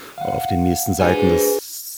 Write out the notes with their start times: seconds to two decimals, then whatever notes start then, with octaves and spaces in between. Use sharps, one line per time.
0.18 F5 F#5
1.01 D4 F#4 G#4 B4 C5 G#5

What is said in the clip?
auf den nächsten Seiten, das